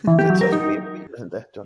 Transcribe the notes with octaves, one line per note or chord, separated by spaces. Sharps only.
E3
G4
F#3
A#4
D#4